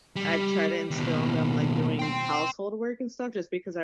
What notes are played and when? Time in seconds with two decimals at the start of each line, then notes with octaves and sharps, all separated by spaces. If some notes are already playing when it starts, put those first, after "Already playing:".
0.16 G3
0.91 D#2 B2
1.99 G5 C6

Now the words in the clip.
I've tried to instill in them like doing household work and stuff just because I